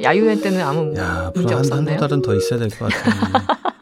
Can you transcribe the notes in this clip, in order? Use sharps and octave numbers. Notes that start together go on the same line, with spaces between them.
A#4
D#4
C#5
F#4
A#4
D#4
C#5
F#4
A#4
D#4
C#5
F#4
A#4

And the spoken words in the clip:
야유회 때는 아무 야, 문제 한, 한두 없었나요? 달은 더 있어야 될 것 같아요.